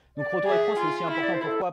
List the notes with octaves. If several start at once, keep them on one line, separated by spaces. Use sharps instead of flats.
D5
G#4 E5
F4
E4 E5
D5
C5
A4